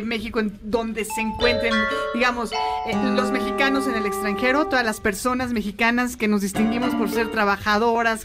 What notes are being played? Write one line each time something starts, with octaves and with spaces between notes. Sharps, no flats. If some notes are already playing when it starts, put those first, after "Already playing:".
A5
A4 C#5 D#5 G6
C#6 F6 G6 A6 B6
A4 D5
A4 F5 F#5 A5 B5
G#3 G4
G2 D3 C#5 F#5
A#3 D4 F5 B5
A4 A#4